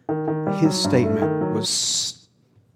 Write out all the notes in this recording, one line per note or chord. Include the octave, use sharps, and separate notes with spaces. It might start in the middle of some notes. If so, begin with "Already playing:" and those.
D#3
D#3
G3
F#3
G2
A3
D#3
F#3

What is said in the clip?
his statement was